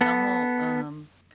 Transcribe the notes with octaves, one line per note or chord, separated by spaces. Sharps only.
B3 A4